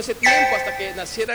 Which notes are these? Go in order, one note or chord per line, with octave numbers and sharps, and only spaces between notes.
C5 G5 A6 B6 C#7